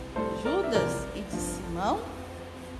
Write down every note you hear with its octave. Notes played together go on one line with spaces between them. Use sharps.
A2 G3 A4 C5
A#4 D5
E5
E2 C3 F3 A#4 D5
G2 F3